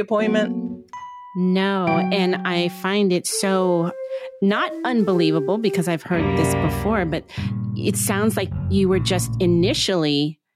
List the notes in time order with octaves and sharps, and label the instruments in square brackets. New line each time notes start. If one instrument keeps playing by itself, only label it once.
[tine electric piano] F#3 A#3 B3 F#4 A4 C#5
B5
[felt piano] F#3 G5 D7
[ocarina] A4
C5
D#5
E4
A4
G4
G4
[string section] C#2 F#2 C3 G3 A#3
[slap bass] G2 A#2 C#3
F#1 F2
A1 A#2 C#3